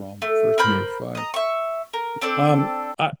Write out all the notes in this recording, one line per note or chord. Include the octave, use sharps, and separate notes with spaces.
A3
A#4 C5 B5 G6
D#5 A#5
E5 C#6
A#4
C4 D4 A4 D5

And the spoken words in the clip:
Rome, First Mhm. Peter five. Um, I,